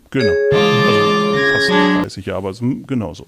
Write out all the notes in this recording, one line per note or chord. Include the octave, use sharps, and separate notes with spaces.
G#4 C#5
C#3 E3 G#3 F4 D#5 A5 D6
C#3 G#6 A#6
F#3 G#3 D4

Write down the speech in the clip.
Genau. Also fast 30 Jahre, aber es- genauso.